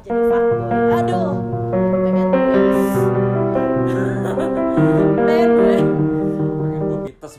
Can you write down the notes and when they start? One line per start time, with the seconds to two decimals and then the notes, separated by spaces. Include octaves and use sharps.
0.10 A#3
0.30 A#3
0.51 A#2
0.71 A#3
0.91 A#2
1.12 F#3
1.32 A#2
1.52 A#2
1.73 F#3
1.93 F#3
2.13 F#3
2.33 C4
2.54 G3
2.74 G3
2.94 B2
3.15 G3
3.35 E4
3.55 C4
3.76 B2
3.96 G3
4.16 G3
4.37 C4
4.57 E4
4.77 D#3
4.97 G3
5.18 A#3
5.38 A#3
5.58 G3
5.79 D#3
5.99 D#3
6.20 G3
6.39 D#3
6.60 D#3
6.81 G3